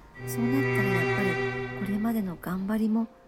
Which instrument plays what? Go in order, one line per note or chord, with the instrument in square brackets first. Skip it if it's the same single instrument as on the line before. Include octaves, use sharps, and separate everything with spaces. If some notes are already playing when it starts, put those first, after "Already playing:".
[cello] B2 G4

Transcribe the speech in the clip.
そうなったらやっぱりこれまでの頑張りも